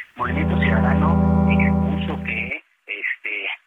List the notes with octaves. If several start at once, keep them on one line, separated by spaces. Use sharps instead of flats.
E2 G3